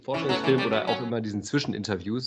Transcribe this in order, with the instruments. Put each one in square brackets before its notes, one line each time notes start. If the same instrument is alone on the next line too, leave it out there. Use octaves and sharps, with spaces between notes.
[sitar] E3 [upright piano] C#4 E4
[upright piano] B3
[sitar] F#3 [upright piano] A3 C#4
[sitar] E3
G3
[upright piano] F#3 [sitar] B3
[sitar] C#4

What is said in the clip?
Vorstellungsfilmen oder auch immer diesen Zwischeninterviews.